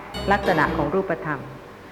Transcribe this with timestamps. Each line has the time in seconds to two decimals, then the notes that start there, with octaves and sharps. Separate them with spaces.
0.14 C2 G#3 F#5
0.43 C2 A#4 C5 C#5
0.66 B1 E3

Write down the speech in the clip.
ลักษณะของรูปธรรม